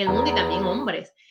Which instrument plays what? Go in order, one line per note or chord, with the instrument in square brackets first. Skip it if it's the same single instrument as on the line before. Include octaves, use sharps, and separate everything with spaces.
[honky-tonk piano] E2 A#5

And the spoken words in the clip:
el mundo y también hombres.